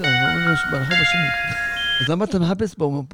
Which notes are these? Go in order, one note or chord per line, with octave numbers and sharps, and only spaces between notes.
F#5 A#6
F6
F6
F6
F5 G#6
D#7
G#6
G#6
G7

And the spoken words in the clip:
הוא אומר לו, ברחוב השני. אז למה אתה מחפש בו?